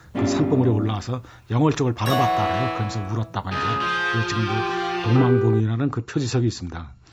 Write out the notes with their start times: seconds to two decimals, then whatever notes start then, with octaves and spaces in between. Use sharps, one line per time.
0.15 G2 B2 C#4 D4 F4 G4
2.06 E3 C#5 F#5
3.52 C#2 G#4
3.81 F3
4.48 G4
5.16 G4 B4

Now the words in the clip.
그 산봉우리에 올라와서 영월 쪽을 바라봤다래요. 그러면서 울었다고 이제 그래서 지금 그 동망봉이라는 그 표지석이 있습니다.